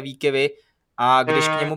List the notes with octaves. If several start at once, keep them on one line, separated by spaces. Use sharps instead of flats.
D#3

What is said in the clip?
výkyvy, a když k němu